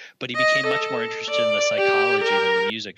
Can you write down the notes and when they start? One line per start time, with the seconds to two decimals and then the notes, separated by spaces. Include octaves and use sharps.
0.35 D#5
0.66 A4
1.29 D5
1.78 G4
2.23 A#4